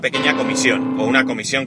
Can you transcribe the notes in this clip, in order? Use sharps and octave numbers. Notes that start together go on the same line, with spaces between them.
C4 D4 A4 B4 C5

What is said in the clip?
pequeña comisión, o una comisión